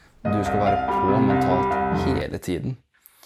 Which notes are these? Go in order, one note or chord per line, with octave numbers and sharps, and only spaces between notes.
C2 D#5
C2
C2 F5
G3
C3
C2
G3
C2
F1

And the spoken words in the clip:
Du skal være på mentalt hele tiden.